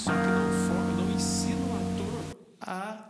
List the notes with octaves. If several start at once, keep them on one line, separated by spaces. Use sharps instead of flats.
F#2 D#3 A#3